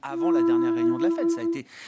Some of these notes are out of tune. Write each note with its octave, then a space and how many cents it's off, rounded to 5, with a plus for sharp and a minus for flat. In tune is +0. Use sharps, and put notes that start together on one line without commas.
E4 +25